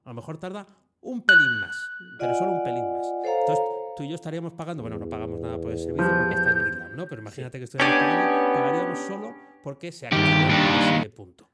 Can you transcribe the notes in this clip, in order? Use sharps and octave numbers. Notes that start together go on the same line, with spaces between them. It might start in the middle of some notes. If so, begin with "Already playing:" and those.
F#6
F4 D5 D#5 F#5 G#5
A4 C5 C#5 F5 A#5
E2
F3 G3 G6
B3 C#4 D4 G4 C#5 D5 G#5
G2 D#3 G4
D#2 G3 D4